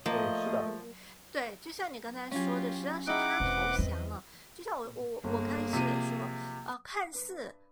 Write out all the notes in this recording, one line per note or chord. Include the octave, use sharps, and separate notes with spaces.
F3 A3 A#3 D#5
F#3 C#4 F4 G4 G#5
D#4 E4 G#4 F#5 G5 A#5 D6
E1 C4 B4 D#5
E2 D#3
G1 A#3 G#4
C3 F3 D#7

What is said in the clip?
哎，是的，对，就像你刚才说的，实际上是他投降了。就像我我我开始也说，呃，看似